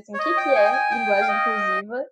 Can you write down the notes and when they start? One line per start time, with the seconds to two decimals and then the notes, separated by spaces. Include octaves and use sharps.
0.14 C#5
0.19 D#5
0.37 G5
0.56 G#5
0.65 G5
0.73 G#5
0.91 G5
1.21 F5
1.28 D#5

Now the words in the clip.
assim, o que, que é linguagem inclusiva